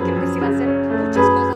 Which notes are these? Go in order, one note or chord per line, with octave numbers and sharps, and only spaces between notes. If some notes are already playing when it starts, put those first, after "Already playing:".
Already playing: F#2 F3 G#4 B4
F#2
C#3
C#4
A3
F#2 G#4 B4